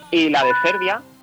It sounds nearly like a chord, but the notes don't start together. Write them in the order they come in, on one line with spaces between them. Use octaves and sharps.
B5 A6 F#6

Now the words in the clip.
Y la de Serbia